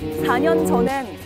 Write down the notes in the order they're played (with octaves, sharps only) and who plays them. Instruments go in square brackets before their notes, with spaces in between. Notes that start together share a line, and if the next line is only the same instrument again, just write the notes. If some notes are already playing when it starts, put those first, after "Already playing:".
Already playing: [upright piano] D#3 A3
[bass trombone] F#2 [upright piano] D#3
[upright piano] F#3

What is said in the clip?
4년 전엔